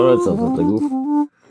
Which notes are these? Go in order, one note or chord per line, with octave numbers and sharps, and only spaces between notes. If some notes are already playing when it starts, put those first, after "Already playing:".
Already playing: F4
G3
A#3
C4
D4
D4
C4
D4